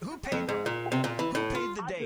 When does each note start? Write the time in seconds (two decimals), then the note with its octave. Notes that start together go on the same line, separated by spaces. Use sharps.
0.32 F2
0.49 G#2
0.66 A#2
0.92 C3
1.04 A#2
1.19 E3
1.35 A2
1.55 F4